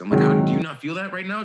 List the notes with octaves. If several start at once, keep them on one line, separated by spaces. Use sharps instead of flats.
C3 D#3 F#3 G#3